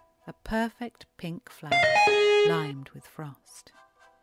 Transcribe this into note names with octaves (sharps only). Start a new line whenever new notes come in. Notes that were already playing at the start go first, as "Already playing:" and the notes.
F5
D#5
G#5
G#4